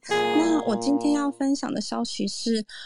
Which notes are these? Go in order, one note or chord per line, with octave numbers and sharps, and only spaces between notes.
A#2 G#4
A#2